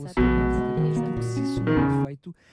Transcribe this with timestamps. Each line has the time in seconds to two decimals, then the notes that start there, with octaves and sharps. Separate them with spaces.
0.17 A#1 B2
0.38 G#3
0.58 G#3
0.77 D#3
0.96 A#3
1.17 A#2
1.37 C#4
1.57 A#2
1.67 D#3
1.76 E2 C#3